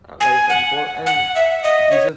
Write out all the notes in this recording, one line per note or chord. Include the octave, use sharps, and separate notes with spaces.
G#5
F#5
F#5
E5
D#5
C#5